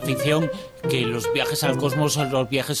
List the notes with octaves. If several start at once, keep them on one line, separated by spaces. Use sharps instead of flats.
C3 E3 D#5
D5
C#5
D5
C5
C3 E3 A#4
A4
A#4
A#4
C3 E3 B4
C5
F5